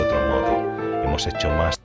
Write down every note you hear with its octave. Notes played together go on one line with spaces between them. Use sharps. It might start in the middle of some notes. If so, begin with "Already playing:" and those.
Already playing: A2 D5
C5
E3
A#4
F4
A2 G4
G4
E3 A4
F5
A2 A5
G5
E3 E5
C5